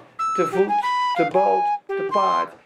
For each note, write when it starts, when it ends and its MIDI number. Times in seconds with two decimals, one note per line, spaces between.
0.19 0.48 88
0.52 0.67 67
0.69 0.79 80
0.82 1.14 83
1.16 1.27 77
1.34 1.74 80
1.89 2.08 67
2.11 2.41 84